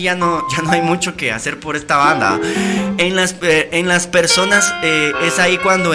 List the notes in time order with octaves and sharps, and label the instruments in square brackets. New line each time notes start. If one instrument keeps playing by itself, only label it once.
[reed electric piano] C6
G5
[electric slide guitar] D4 F4 C#5 G5
E4 G#4 A#4
G3 G#3 A#3 F#4
G3 A4 C5
[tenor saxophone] A#4
[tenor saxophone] F4 [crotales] F6 F#6 G#6
[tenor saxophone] C3 [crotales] C#6 E7
[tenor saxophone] C#5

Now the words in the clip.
ya no, ya no hay mucho que hacer por esta banda. En las, en las personas eh, es ahí cuando